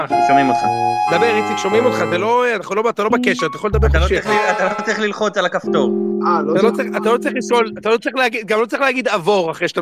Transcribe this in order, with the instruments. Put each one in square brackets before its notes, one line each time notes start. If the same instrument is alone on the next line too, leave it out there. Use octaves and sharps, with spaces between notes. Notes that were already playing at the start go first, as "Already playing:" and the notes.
[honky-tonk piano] F4 F5 [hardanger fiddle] G#5
[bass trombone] A#2 [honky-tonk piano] F#5
[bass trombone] G#2 [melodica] G4 C6 E6
[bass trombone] A2 [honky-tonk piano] C5
[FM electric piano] B3
C#6
C#2
[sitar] F#3 G#3 A3
[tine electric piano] G#3 F4 G4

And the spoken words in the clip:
אנחנו שומעים אותך. דבר, איציק, שומעים אותך, זה לא, אנחנו לא, אתה לא בקשר, אתה יכול לדבר אתה לא חופשי. צריך ל- אתה לא צריך ללחוץ על הכפתור. אה, לא אתה לא צריך... אתה לא צריך לשאול, אתה לא צריך להגיד, גם לא צריך להגיד עבור אחרי שאתה